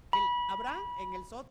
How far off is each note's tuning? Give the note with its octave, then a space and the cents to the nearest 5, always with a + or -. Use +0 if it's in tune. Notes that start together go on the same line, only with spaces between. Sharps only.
B5 -25